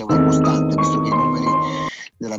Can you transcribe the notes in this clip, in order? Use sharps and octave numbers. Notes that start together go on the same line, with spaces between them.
E2 D#3 A3 C4 E6
D#6
C#6
C6
C6